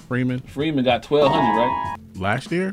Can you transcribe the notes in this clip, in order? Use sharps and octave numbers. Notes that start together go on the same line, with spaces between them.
G#5 A#5 B5 C#6